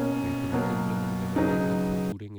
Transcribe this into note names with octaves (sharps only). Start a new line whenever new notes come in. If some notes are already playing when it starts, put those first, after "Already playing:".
Already playing: B2 A#3 C#4
B2 F#3 A#3
C#3 F#3 B3 D#4